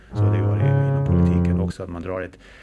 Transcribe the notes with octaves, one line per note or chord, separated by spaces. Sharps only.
G#2
C#3
F2